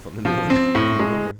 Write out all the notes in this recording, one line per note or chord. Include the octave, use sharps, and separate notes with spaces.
F3
C4
A2
G#3